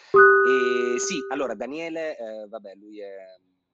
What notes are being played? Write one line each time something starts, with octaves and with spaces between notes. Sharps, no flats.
G4 D#6 F#6